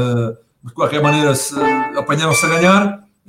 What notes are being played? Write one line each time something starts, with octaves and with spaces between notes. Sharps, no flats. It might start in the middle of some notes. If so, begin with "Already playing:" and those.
A5
D4 A4
D6